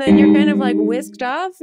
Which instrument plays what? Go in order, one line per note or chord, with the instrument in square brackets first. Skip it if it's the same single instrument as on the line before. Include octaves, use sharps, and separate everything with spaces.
[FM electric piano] G3 G#3 D#4